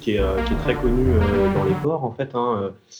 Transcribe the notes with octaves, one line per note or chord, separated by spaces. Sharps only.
B1
A#3
D#1
D3
D1
E2
A#3
G3
D3
F#3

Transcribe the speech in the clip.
qui est, est, très connu dans les ports, en fait, hein,